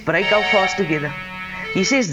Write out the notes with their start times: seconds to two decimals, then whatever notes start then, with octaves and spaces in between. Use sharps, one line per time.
0.20 A4 C#5 D#5 F#5 G5 A#5
0.75 F#3
1.63 A4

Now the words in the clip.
break our fast together. He says